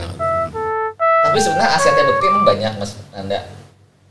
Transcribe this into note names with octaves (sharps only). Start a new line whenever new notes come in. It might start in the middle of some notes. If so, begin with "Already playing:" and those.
E5
A4
E5
G5
C#5
D6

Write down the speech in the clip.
iya Tapi sebenarnya asetnya Bekti emang banyak Mas Tanda.